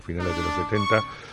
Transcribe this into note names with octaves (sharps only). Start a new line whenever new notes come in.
D4
C#6